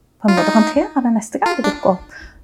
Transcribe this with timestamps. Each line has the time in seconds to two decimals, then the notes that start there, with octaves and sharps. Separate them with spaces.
0.28 F4
0.37 D#4
1.46 F4
1.64 D4